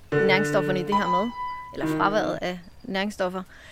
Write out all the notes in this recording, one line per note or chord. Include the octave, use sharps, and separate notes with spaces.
D3
B5
D#3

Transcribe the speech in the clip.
næringsstofferne i det her mad, eller fraværet af næringsstoffer.